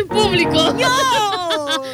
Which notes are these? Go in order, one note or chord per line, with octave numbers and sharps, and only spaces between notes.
A#2 F#3 A#3
F#1 F#2 D#3 A#3 D#4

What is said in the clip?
el público? ¡No!